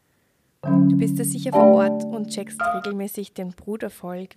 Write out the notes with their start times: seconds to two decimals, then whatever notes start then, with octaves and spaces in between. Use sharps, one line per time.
0.64 D3 F#3 C#4
1.52 A3 D4 G4 D5 F5 A5
2.60 F5 D#6 F6